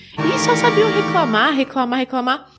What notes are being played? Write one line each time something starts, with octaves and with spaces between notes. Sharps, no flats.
D#3 E3 A3 A#3 G4 A#4 D5 C#6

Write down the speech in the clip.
E só sabiam reclamar, reclamar, reclamar.